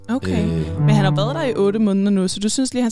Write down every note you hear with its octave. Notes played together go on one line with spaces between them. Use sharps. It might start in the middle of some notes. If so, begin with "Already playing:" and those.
Already playing: G2
E3
D3
D3